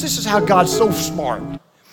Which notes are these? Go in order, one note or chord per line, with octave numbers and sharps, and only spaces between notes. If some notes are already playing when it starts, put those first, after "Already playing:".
Already playing: E2 C#3 E3
A4
D#2 C#3 E3 G#4 B4
F#4 A4
E4 G#4
E2 D#3
C#3 E3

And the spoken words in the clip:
This is how God's so smart.